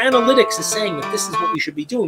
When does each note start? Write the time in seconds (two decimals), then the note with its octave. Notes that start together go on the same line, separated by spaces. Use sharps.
0.12 A2 A3
0.57 F3
0.72 A3
1.02 A2 G3
1.33 A3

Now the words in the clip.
analytics is saying that this is what we should be doing.